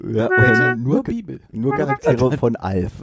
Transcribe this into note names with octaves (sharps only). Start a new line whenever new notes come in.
F#4
G#4
G#4
A#4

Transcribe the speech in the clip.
Ja, oder Welche? nur, Nur Bibel. nur Charaktere von Alf.